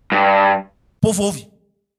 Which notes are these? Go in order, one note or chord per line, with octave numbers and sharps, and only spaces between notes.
G2